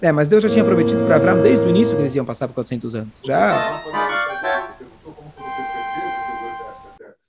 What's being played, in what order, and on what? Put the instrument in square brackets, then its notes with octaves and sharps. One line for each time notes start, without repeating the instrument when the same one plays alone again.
[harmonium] F2 A2 A#3
[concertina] A3 F4 D#5 A5 E6
A#5
G#3 D#4 F4 D5 B5
D5 F5 C#6 F#6
G5
F4 F#4 C#5 E5 G5 A5
[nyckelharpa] G5 C6